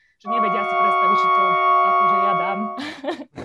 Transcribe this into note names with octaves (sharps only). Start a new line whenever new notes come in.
F#4 D#5 F5 C#6